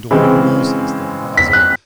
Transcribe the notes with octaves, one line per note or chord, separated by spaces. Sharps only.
C#3 E3 G#3 C4
B6
F#6